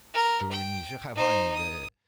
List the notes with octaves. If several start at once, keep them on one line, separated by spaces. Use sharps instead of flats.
A#4
G5
D#4 C5
D#6